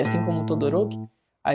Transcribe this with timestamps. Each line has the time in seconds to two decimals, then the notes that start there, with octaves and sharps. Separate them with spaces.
0.05 A2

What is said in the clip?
assim como Todoroki, a